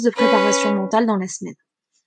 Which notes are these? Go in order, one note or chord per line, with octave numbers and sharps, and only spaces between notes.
C#4 B4